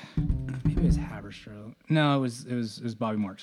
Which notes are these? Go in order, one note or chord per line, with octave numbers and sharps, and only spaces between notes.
D3
C3
D3
F3
D3